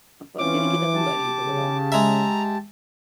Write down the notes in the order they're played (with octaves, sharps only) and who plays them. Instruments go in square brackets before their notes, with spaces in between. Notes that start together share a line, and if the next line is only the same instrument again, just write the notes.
[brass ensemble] E3 [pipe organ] C4 C#4 F4 [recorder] D6
[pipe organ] G4 A5
[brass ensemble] C#3
[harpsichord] G#3 E5 [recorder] A#5